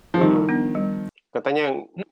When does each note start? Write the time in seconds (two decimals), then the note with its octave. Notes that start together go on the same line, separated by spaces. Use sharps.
0.14 F3
0.21 D#3 G3
0.49 B3 D4
0.75 G3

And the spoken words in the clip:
Hmm. Katanya